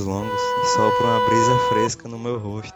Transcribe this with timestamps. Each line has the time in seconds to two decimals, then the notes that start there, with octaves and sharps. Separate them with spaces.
0.20 B4